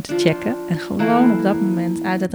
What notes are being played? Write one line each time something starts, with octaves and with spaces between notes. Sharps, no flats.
F3 D4
E3 A#3 E4 A4